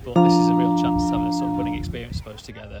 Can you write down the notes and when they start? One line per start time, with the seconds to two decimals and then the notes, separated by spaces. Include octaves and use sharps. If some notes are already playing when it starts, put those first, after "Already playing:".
0.16 F3 D4 F4 F5 A#5